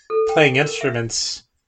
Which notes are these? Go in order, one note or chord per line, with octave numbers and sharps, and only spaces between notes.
A4
G5
A#4
E5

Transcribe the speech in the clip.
playing instruments